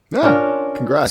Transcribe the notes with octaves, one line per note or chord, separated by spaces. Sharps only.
C#4 D4 F4 A#4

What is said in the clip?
Yeah, congrats.